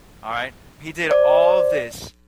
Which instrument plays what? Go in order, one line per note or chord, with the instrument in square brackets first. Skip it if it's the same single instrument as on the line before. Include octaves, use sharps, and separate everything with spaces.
[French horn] C5 [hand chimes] D5